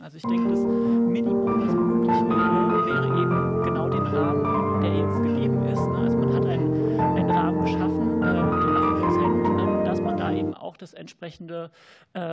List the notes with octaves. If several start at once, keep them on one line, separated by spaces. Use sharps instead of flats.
A#2 C6
G3
A#3
A#2
A#2
G3
A2 D6
F3
C6
A#3
A2 A5
A2 D#6
F6
F3
A3 D#6
C3 F6
F3 D#6
F2 D6
A3
D6
C3
G2 D#6
D3
D6
A3
D6
G2 C6
G2
D3
A#3
C3
G3
F2 C6
A#3
C3
F2
D#3
A3
F2 A5
F2
A5
D#3
F2
D#3
A#3
F2 F6
D6
F2
D#6
D#3
D#6
G2 D6
F3 C6
A#3 A#5
G2 A#5
G2 D#5
F3
G2 F5
D#3